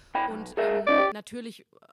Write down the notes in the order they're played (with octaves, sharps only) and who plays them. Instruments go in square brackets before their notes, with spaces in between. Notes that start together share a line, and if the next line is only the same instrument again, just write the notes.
[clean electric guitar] B2 G5 B5
B1
G#4 A#4 E5
[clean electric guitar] G2 C#4 D#4 [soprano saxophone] D5
[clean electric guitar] G4